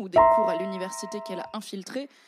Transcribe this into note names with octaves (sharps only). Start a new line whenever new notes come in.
E5 A#5 C6